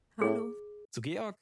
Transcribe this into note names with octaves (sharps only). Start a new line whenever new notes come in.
A2 G#4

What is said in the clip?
Hallo. Zu Georg.